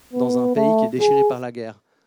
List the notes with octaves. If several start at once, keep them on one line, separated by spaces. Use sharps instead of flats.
B3
A3
G#4